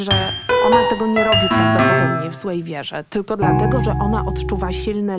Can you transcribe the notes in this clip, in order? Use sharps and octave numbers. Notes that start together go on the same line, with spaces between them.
G7
B4
A#5
E5
F7
A2
C3
C2 D#3 F#4 G#5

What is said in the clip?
że ona tego nie robi prawdopodobnie w złej wierze, tylko dlatego, że ona odczuwa silny